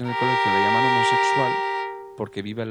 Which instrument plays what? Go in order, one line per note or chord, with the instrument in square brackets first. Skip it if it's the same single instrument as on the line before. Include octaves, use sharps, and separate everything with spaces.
[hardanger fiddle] G4 A#4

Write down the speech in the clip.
en el colegio le llaman homosexual porque vive al